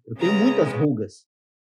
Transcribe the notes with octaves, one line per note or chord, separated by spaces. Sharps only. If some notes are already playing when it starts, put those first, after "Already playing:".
C#3 G#3 B3 A#5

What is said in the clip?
Eu tenho muitas rugas.